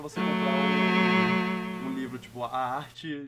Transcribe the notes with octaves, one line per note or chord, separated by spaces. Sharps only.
F#3 A3